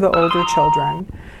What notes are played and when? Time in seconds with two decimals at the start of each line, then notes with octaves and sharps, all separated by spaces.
0.14 E6
0.22 D#6
0.31 C6
0.39 A#5